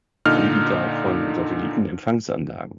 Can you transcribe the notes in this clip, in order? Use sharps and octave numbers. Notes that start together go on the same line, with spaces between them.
A#2 D3 D#4 F6